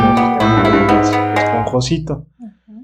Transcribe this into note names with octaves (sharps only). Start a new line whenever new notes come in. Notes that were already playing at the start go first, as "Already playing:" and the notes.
Already playing: A#2 G4
B3
A2 E4
G2
E4
G2
G#2 B3
B3
G#3